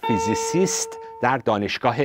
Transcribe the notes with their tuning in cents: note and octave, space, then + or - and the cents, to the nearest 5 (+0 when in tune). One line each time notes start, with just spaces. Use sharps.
A4 +45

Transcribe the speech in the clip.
فیزیسیست در دانشگاه